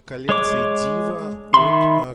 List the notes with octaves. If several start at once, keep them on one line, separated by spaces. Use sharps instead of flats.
G#3 C#5 D6
D#3 E5 B5 C6